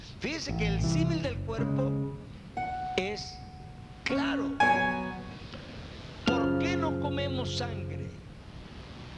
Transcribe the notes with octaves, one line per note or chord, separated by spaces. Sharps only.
A1
C2 E3
F#1
C#3 G#3
F#5
C#4
F#3 B3 C#5 G#5
F#2 C#3 F3 F6